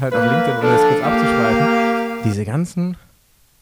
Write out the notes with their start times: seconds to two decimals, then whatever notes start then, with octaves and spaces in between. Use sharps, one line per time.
0.12 A#3 B4
0.62 F3 D4 A4
1.04 A#3 G4 F5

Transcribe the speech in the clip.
halt auf LinkedIn, um das kurz abzuschweifen, diese ganzen